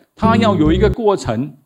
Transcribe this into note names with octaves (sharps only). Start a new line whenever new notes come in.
G#2 F#3 G#3
C2 F#3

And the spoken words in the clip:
它要有一个过程。